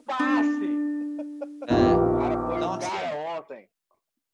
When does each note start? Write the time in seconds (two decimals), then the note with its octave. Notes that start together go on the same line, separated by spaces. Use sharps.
0.20 D4
1.70 A#1 B3 D#4 F4 G4